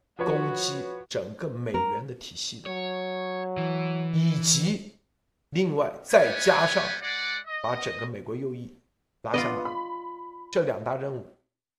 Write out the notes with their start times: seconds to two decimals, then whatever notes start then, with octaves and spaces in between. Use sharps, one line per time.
0.19 F3 F#4 B4 C#5
1.74 A#4
2.66 F#3 C#5
3.57 E3
6.11 G3 B3 G4 B4 C#5 G#5
7.01 G#3 D5 F#5
7.46 D#5
9.34 B3 F4 D5 D#5
9.65 B5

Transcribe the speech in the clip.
攻击整个美元的体系的，以及另外再加上。把整个美国右翼拉下马，这两大任务